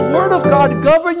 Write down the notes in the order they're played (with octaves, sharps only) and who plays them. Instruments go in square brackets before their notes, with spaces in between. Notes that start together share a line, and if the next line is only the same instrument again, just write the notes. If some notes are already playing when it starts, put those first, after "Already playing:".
Already playing: [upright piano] G2 D3 F#3 A4
C5
F#2 E3 G3 D5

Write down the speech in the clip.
Word of God govern